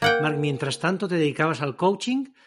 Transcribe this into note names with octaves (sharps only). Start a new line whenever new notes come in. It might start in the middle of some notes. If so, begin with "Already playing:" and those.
A#3 F#5 G5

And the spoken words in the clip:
Mark, mientras tanto te dedicabas al coaching